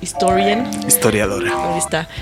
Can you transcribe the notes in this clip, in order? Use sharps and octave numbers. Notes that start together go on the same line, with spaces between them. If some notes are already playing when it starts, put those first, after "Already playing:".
D4 C#5 D5 F5 F#5 A5
G#3 D4
B4 D6
C4 F4
D#5 G5 A#5 B5 C#6 D6